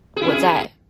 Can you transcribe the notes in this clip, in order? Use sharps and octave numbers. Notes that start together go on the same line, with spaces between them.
G#4
E4
C#4
G#4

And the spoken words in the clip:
我在